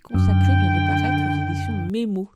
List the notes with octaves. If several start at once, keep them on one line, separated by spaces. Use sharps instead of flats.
F#2 D3 G5